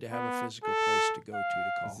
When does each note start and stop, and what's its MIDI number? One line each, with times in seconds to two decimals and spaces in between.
0.12 0.45 59
0.64 1.17 69
1.34 1.91 77